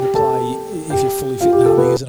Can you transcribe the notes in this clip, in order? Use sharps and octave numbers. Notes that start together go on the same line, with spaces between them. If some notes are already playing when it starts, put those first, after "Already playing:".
Already playing: G4 G5
A4 A5
G4 G5
F4 F5
G4
A4
B3 B4